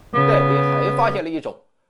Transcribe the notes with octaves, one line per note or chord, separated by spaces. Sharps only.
C#3 B3